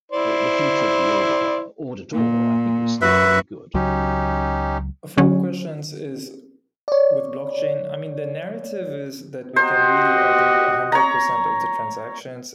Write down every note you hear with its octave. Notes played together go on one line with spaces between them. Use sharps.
E4 C5 D5
A#2
F#2 F#4 B4 E5
C#2 F#3 C#4 D#4 G4
D3 F#3 C#4
C#5 D5
F#4 G4 C5 D#5
C#5 A#5